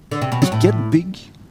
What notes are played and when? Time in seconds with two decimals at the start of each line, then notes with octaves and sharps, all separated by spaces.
0.11 D3
0.22 C3
0.32 B2
0.42 F#3
0.52 A2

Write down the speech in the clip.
Ikke et bygg,